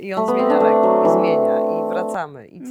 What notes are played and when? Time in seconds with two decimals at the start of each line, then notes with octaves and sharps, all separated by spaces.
0.17 A3
0.28 B3
0.39 C4
0.50 D4
0.60 A3
0.83 F#3
1.05 E3